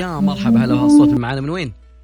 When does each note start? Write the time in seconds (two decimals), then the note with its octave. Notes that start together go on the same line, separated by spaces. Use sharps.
0.18 G3
0.44 A#3
0.69 D4